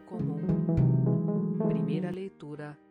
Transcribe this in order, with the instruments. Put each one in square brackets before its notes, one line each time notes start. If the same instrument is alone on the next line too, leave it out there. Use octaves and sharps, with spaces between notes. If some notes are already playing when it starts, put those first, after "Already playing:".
[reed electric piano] A3
[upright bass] C#3 [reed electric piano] E3 G#3
[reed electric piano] F#3
[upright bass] D#3 [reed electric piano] E3 G#3
[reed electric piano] E3
[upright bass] C3 [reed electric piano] D#3 F#3
[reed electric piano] E3 G#3
G#3
F#3 A3
A3
E3 G#3
D#3 F#3